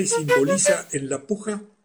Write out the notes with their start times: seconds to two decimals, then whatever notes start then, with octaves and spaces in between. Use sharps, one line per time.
0.11 A#4
0.29 B4
0.47 C#5
0.66 D5